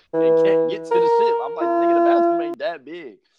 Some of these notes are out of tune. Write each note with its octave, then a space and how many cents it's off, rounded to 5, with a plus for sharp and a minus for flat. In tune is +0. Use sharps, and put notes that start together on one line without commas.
E3 -20
A#4 +5
F4 -40